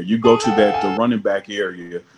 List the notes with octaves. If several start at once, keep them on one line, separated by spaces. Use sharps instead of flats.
G#4 A5
A4 G5
F#5
F5
G#5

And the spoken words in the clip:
You go to that the running back area,